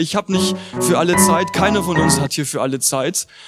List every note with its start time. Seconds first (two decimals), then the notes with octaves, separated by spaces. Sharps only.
0.32 G2 F#3
0.73 B2 F#3
1.13 G2 F#3 B5 B6
1.55 E2 C#3 E3
1.95 E2 C#3 G3 A#5 A#6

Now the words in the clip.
Ich habe nicht für alle Zeit, keiner von uns hat hier für alle Zeit.